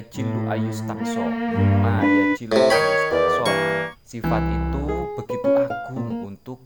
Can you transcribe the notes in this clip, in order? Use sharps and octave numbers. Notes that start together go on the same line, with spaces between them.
A2
A#3
G2
D4 B4
A2 C3
D#3 C#5 G5 B5
E2 D5
G2 E3 A#3 C#6
C2 E3
G#4
B4
C#4
F5
A#2
A#3